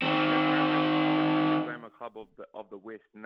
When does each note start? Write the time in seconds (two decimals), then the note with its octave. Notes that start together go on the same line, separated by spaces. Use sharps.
0.02 D#3 C4